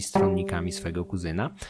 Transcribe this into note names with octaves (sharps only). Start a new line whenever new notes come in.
G3